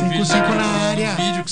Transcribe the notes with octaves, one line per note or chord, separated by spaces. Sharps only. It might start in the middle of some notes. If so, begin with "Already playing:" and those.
Already playing: F4
A2 F3 G#3 B3 D#4 F4
E4
D#4
E4
F4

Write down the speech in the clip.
vídeos 55 aqui no na área. do vídeo que